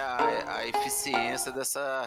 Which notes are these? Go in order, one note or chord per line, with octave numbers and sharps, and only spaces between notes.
D3 F3 A#4
G#4
F4 G4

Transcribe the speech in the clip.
a, a eficiência dessa